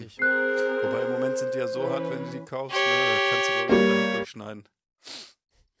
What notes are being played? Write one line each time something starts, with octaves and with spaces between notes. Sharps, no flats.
C4 G#4 A#4 C5 F#6 C7
E3 C#4 B4
G4 C#5
G3 A#3 C#5